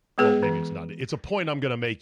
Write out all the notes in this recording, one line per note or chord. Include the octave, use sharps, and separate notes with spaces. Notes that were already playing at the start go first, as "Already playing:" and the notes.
G#3 B3 G#4 B4
E3